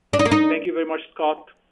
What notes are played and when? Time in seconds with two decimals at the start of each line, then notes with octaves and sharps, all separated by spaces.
0.13 D4
0.19 D#4
0.25 A#3
0.31 D#4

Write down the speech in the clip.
Thank you very much, Scott,